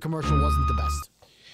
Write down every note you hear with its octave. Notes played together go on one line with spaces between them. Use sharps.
D2 D#6